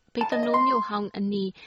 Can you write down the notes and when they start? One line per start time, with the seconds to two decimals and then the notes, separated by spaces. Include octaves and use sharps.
0.21 A5
0.32 D#5
0.43 D#5
0.54 C6